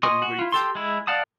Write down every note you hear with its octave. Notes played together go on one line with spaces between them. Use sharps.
D#5 G#5 C6 C#6 D#6
F#4
E4 F4
G4 A4 C6
G#3 E4
D5 F5 F#5 A5 D#6